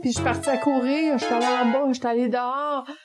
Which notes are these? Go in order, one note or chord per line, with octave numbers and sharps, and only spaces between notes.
F#2 C#3 E4
E5 A5
D#4 F4 A4 F5 G#5
B4 F5 F#5 G#5 A#5 B5